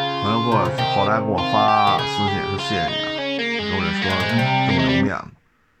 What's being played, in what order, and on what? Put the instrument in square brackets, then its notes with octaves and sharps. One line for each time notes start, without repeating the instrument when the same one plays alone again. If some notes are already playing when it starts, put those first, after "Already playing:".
Already playing: [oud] C#3 [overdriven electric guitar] F4
[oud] C3
C#3
[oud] C3 D#3 [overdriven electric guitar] G4
[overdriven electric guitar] F4
G4
[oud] D#3
[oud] C#3 [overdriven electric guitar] G#4
[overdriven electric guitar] G4
F4
D#4
C#4
A#3
G#3
G3
A#3
[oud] G2 [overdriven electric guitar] G#3
[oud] G#2
A#2
[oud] C3 [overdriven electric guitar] G3
[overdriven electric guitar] A#3
G#3
G3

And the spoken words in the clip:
朋友给我后来给我发私信说：“谢谢你啊，你给我这车这么留面子，